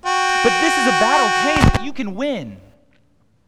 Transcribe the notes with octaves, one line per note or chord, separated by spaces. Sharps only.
F#4 G5